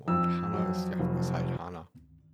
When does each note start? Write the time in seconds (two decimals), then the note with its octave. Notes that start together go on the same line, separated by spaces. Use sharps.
0.08 F2 E6
0.53 F#3
0.99 F1